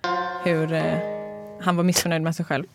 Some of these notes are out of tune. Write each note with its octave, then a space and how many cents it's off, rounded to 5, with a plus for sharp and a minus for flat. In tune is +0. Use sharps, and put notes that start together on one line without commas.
F#3 -30 F4 +20 C5 +0
D#3 +0 G#3 +0 D5 +0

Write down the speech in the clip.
hur, eh, han var misfornøyd med seg selv.